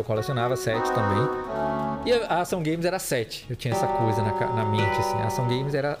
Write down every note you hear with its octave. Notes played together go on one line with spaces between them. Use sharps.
F#4
B3 C4 D#4 F#4
D2 A3 C#4
F#3 G3
G3 B4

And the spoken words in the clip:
eu colecionava 7 também. E a Ação Games era 7. Eu tinha essa coisa na, na mente, assim. A Ação Games era